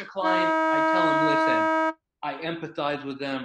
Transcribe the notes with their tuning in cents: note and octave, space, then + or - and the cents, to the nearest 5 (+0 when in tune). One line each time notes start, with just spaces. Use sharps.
D#4 +45